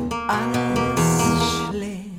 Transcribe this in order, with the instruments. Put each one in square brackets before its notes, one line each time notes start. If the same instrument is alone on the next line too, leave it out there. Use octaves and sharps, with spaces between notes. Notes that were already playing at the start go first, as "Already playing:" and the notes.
[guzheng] A#3
B2
B2
A#3
E2
A#3
A#3